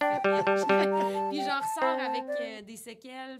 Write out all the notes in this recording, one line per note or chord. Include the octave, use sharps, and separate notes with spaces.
D4 G5
G3
A5
G3
A5
G3
A#5
A5
G5
A5
C4 A5
A5
D5